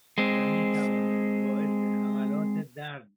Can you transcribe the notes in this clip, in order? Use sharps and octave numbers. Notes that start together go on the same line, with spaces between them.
G#3 C4